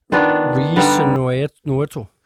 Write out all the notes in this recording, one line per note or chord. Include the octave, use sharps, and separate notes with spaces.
D#3 B3 D4 F4
D3 G3 B3 D#4